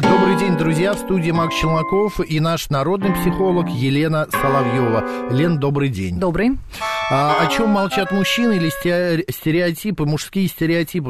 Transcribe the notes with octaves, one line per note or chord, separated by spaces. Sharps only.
G3 A#3 C#4 B4 A5
E4 C6
D3 F3 C4
F2
B3 G4 G#4 C5 C#5
E5 A5 C#6 D6
D4 D#4 G#4 F#5 C6 C#6
C#4
F6
C4 E5 G5
C#5